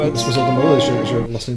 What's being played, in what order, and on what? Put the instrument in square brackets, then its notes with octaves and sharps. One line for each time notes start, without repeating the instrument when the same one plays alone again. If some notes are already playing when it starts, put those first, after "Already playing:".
Already playing: [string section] C2 A#2
F4 F5
G1 G2 D#3 C#4 C#5